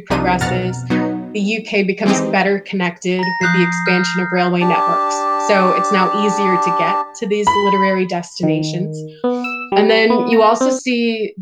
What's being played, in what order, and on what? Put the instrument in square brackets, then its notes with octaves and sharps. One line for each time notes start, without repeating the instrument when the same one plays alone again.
[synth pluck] C2 C3 F3 D4 D#4 D#7
F2 B2 F#5 A#5 F6 A6
F#3 B3 D#4
E3 G#3 C4 D#4 G4
[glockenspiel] A#5 A#6
[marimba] F3 F#6 [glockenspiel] D#6 G6 C7
[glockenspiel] F6 G6
[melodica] D4 G4 A5
[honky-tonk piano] B5
[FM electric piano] D#3
B3
E6
G3
B3
A#5
C4